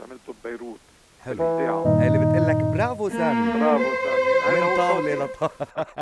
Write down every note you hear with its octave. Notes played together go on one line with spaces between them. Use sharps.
E3
G2 A#2 D#3 D#4
A#3
C5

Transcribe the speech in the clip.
عملته ببيروت. حلو. هاي اللي بتقلك برافو سامي. برافو سامي. من صوتي. لطاولة